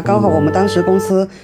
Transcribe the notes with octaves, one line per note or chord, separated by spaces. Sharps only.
A#2
A2
G2 A4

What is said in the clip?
刚好我们当时公司